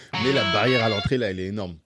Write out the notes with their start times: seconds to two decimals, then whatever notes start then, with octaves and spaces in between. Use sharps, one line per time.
0.14 F#3
0.35 E4
0.68 C#5
0.81 F5